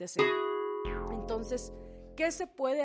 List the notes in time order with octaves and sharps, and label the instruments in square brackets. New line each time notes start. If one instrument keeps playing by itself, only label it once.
[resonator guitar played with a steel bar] E4 F#4 G#4
[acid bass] F1